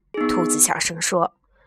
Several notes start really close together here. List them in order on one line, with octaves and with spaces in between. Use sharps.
G#4 D#4 B3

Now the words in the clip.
兔子小声说，